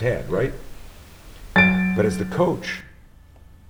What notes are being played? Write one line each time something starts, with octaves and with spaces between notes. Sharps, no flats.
F#3 A6 D7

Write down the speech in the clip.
head, right? But as the coach,